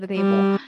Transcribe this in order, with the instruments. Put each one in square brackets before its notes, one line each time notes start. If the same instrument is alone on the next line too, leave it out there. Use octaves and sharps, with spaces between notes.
[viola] G3